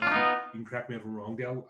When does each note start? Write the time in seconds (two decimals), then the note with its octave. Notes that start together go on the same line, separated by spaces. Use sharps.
0.02 F4
0.07 D4
0.11 D#4
0.16 B3